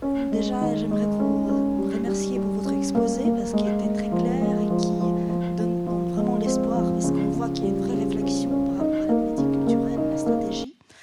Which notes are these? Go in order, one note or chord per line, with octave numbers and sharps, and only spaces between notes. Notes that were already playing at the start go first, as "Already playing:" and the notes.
C#4
G#3
D#3
G#3
C#4
C#4
G3
G3
G3
C#4
A#3
A#3
G#3
G#3
F3
G#3
F3
F3
F3
F3
F3
G#3
C4
F3
C#3
C#3
G3
C#3
C#4
C#4
D#4
A#3
C#3
A#3
D#4
A#3